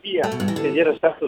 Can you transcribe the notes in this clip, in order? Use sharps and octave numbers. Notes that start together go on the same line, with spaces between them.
A3
B2
G2
E3
D3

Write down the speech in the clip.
via che gli era stato